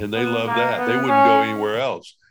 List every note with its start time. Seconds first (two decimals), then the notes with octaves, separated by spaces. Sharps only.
0.16 B3
0.47 A#3
0.78 B3
1.09 C#4